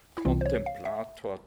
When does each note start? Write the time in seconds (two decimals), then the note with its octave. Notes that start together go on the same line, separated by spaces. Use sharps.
0.18 E4
0.25 C2 C3 E3 G3 C4 F4
0.41 C5
0.46 C#5
0.66 F5
0.85 E5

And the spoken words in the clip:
Kontemplator